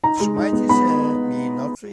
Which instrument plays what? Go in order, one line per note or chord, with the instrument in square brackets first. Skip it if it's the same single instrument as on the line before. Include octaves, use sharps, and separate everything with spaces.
[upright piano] D#4 A#5
G#3
D#4
B3
B3 B5